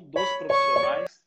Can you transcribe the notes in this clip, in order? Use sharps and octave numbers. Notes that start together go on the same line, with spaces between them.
C#5 B5
C#5 C#6
C#5
D5